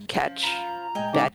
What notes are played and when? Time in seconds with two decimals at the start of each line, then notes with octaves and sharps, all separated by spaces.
0.14 F3 C#4
0.43 F3 F4 A#5 B5 F6
0.95 A2 G#3 D#5 G5 G#5
1.13 C#3 D#4 D6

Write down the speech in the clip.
to catch bad